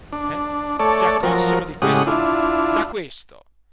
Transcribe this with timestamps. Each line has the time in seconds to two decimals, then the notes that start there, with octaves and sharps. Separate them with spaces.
0.13 D4
0.79 A3 A4 C#5 D5
1.23 F3 F#3 A#4
1.82 A2 C#3 G#3 G4 F#5 D#6
2.07 D4 E4 F4